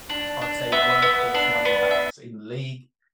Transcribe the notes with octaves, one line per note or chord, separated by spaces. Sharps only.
D4
D4
B3 E5
B3
D4
B3
E5